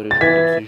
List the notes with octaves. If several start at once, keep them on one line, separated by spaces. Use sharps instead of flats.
A6
E3 G#6 B6